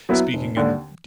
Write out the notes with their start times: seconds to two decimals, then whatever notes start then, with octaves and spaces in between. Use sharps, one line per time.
0.09 F#3 B3 E4
0.33 F1
0.57 D#2 D3